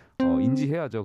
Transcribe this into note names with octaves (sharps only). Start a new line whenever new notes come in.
C4